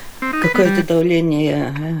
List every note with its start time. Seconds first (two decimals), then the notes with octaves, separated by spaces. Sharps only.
0.22 C4
0.33 D#4
0.44 B4
0.54 B3
0.65 G3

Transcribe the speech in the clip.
какое-то давление,